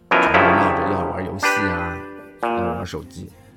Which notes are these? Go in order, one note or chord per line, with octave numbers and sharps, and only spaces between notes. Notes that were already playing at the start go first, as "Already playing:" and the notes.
F#2 B2 E3 F3 A#4 G#5
G2 C#3 F3 F#3 C#4 E4
D4 G4 B4
A#2